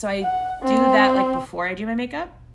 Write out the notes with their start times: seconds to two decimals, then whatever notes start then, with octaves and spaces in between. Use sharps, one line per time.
0.22 F#5
0.62 C4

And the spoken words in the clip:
So I do that like before I do my makeup,